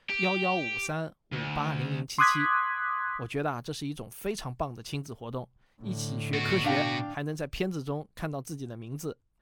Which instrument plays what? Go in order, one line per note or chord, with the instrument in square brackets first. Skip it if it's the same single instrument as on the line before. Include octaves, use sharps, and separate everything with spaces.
[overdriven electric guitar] G4
D2
[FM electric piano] C6 D6 D#6 F#6 G#6 B6
[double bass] A2 D3
[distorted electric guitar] B2 F#4
[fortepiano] D4 F5 G5